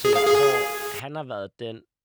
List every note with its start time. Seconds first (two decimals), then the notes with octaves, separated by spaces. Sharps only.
0.05 G#4
0.16 F5
0.27 G#4